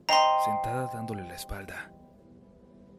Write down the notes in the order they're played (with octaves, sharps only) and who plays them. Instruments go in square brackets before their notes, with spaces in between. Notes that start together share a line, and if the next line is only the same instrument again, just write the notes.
[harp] C5 D#5 G5 [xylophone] A#5 C6